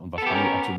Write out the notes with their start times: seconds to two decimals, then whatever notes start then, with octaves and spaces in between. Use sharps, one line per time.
0.18 A4
0.22 B3
0.26 G4
0.31 C#4
0.35 A#4